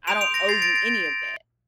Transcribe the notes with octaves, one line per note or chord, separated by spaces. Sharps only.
C6 D#6 G6 D7 F7
D7 F7
A#6 D7
A6 C7
A#6 D7
A6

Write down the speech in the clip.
I don't owe you any of that.